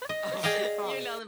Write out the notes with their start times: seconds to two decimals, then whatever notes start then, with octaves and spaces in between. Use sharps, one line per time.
0.09 D#5
0.43 G#4 D5 D#5 F5 G5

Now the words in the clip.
oh, faen.